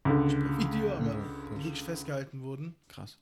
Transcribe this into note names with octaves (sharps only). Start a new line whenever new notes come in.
C#2 D3